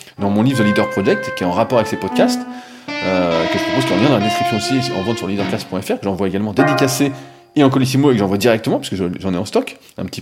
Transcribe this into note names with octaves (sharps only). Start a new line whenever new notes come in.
C#4
C5
C5
C#4
A4
B3
D4
D#4 E4
F4
C#3 F#3
F4 G4 D#5